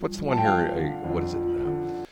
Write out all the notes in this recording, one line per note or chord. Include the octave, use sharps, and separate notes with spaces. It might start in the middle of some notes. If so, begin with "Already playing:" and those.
Already playing: G2 F3
F3
A5
G5
F3 F5
D3
F2
F3
D3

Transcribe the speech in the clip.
What's the one here? Uh, what is it? Uh,